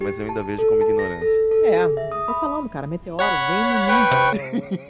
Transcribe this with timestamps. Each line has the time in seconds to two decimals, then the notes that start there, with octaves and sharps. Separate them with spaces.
0.01 G4
0.29 A5
0.59 A4
0.81 A5
0.99 A#6
1.22 A4
1.51 A4
1.77 G#4
1.97 E5
2.12 D#6
2.28 B5
3.19 C#5 F#5 B5
3.89 B4 G5 C#6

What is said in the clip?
Mas eu ainda vejo como ignorância. É, tô falando, cara, meteoro, vem em mim.